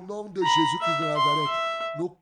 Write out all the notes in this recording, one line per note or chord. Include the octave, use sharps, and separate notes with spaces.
A#5 B5
E5
C6
E5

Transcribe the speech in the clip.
nom de Jésus-Christ de Nazareth, nous